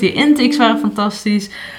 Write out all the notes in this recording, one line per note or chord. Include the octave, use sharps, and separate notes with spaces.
D4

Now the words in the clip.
Die intakes waren fantastisch.